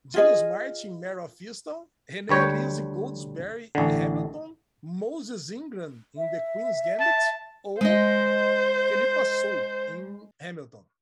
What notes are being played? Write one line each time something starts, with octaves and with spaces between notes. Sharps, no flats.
F4 G#4 D#5
D2 G3 C#5 G5
A1 D3
E5
A5
G#3 C5 D#5